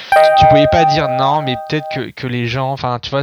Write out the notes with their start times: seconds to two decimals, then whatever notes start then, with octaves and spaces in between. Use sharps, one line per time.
0.12 D#5 G5